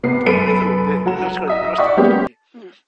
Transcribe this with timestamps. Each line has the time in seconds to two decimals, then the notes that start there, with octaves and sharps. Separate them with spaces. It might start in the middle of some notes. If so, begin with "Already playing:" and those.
0.03 C3 B3 C7
0.26 F#2 A4 B4 D7 D#7
1.06 F#3 F#5 A#5 E7
1.48 D#5 E5 D#6
1.78 D5 E5 F#5 G5 C#6
1.97 F#3 G#3 A#3 B3 C#4 G4